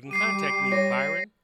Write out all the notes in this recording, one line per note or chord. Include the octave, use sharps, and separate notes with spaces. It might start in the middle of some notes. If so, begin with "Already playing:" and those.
G3 G4 D6 C7 D#7
C#5 A#6